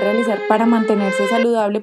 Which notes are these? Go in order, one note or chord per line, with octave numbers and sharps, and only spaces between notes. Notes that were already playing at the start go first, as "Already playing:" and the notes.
Already playing: C5
G#4
A4
C5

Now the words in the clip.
realizar para mantenerse saludable,